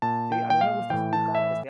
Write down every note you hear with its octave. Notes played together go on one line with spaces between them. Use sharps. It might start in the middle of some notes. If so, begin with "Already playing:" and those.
A#2 A5
G5
G5
F5
A2 E3 G5
A5
E5